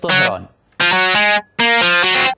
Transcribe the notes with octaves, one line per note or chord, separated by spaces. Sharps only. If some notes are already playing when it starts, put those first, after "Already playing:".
F#3
F3
F#3
G#3
A#3
F3
F#3
C4